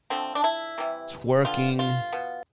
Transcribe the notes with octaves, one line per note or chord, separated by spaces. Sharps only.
D3 F3 A3 C4
D4
E4
C3 E3 G3
D3 G3 B3 F4
F4
B2 B3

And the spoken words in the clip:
twerking